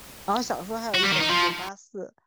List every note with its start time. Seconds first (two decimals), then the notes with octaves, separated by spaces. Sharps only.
0.95 F#4
1.03 G3
1.12 D#3
1.21 D#4
1.29 F3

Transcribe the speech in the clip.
然后小说还有一本《一九八四》，